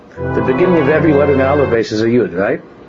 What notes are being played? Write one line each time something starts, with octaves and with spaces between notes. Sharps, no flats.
F2 C3 E3 B4
C#5
F#2 D3 F#3 C5